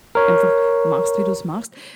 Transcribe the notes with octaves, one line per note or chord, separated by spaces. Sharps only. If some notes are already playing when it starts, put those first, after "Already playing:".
A#4 C#5